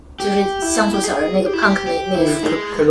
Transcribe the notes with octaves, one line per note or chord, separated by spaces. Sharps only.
G4
E4
G4
G#4
G4
E4
G4
G4
E4
G#3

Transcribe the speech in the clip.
就是像素小人那个 Punk 那那一幅